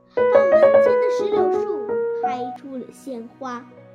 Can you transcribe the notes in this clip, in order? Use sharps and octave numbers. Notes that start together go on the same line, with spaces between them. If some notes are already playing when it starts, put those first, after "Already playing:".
B4
C#5
D#5
C#5
C#5
B4
G#4
G#4
F#4
G#4
A#4
F#5